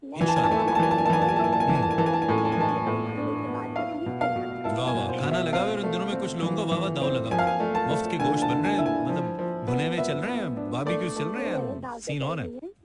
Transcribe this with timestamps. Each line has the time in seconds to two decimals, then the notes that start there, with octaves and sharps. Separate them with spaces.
0.21 E3 G#5
0.28 A5
0.36 G#5
0.44 A5
0.51 A3 G#5
0.60 A5
0.68 G#5
0.75 A5
0.80 E3 G#5
0.91 A5
0.98 G#5
1.06 A5
1.09 E3 G#5
1.22 A5
1.29 G#5
1.36 A5
1.39 E4 G#5
1.53 A5
1.60 G#5
1.68 E3 A5
1.75 G#5
1.83 A5
1.91 G#5
1.98 E3 A5
2.06 G#5
2.13 A5
2.22 G#5
2.28 A2 A5
2.38 G#5
2.45 A5
2.52 G#5
2.57 E3 A5
2.69 G#5
2.87 A2
3.17 D4
3.47 B3
3.76 E4 F5
4.06 B2
4.21 F5
4.36 B2
4.64 E4 A5
4.87 G#5
4.95 B2
5.09 C5
5.24 B2
5.31 E5
5.53 C4 F5
5.83 A3
6.12 C4
6.43 E3
6.72 E3
7.02 C4
7.31 F3 G#5
7.39 F5
7.47 G#5
7.60 A3
7.75 A5
7.90 A3
8.20 D3 G#5
8.42 A5
8.50 D3
8.65 G#5
8.78 E4
8.86 G#5
9.09 F3
9.39 F3
9.68 B3
9.98 B3 E5
10.26 B3
10.57 D4
10.86 A3 D5
11.16 A3
11.45 C4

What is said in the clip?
इंशाल्लाह। लगा हुआ है। हम्म। लेकिन मैंने कहा मैं पहले मानी भाई से बात करूँगी फिर खाना वाह वाह। खाना लगा हुआ है और इन दिनों में कुछ लोगों का वाह वाह दाव लगा हुआ है। मुफ़्त के गोश्त बन रहे हैं मतलब भुने हुए चल रहे हैं बाबी क्यों चल रहे हैं सीन ऑन है।